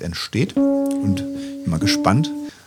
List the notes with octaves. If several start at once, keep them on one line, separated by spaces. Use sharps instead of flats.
C#4
D4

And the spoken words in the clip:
entsteht. Und ich bin mal gespannt,